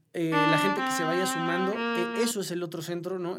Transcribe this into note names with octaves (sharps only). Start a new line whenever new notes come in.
D4
C4
A#3